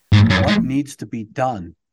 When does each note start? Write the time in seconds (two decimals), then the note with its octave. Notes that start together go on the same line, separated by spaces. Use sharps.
0.13 G#2
0.30 F#2
0.47 G#2